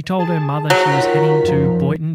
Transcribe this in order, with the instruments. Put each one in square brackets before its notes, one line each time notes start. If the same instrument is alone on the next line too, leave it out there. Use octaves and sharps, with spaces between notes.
[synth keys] G#4 A5
[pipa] F#3
[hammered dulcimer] D#3 [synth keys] F4 A#5 B6
[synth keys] F#2 F3